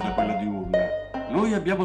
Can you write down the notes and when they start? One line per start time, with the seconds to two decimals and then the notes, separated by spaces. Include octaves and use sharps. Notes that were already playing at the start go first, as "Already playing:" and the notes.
0.01 F#3
0.18 F5
0.74 D#5
1.14 C4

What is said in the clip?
da quella diurna. Noi abbiamo